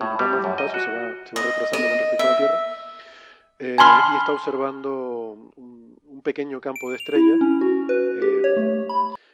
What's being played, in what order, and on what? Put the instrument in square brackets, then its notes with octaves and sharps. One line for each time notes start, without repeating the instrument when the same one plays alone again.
[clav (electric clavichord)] A2
G3
F#2
D#5
F#4
[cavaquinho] D#5
D#5
E5
[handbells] G#5 A5 B5 C6 F6
[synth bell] D7
F7
E4
C#4
F#4
B4
G4
C#5
A3
B5